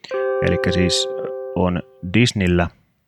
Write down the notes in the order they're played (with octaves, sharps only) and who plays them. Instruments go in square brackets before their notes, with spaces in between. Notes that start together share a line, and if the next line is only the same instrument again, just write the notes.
[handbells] G4 C5